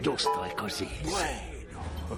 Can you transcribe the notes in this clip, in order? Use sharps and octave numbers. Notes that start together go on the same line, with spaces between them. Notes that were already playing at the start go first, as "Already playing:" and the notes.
A4 D5 G#5 B5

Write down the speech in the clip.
Giusto, è così. Bueno.